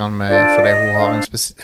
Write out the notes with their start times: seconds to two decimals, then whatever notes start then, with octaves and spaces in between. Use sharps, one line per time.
0.28 D4 F4 A4 C5 D5
0.63 D#5
0.97 D4 A4 C5 F5